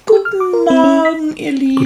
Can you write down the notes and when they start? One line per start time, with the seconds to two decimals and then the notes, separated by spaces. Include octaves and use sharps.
0.12 G4
0.25 F6
0.40 D6
0.53 A#4
0.70 C4
0.84 C#4
1.05 B6